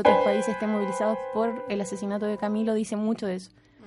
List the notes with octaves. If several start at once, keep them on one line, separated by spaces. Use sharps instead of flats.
B4 C5 G5 G#5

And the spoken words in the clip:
otros países estén movilizados por el asesinato de Camilo, dice mucho de eso.